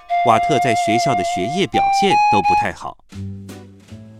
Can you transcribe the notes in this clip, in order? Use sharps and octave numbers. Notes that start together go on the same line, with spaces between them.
F5
G5
G#5
G#5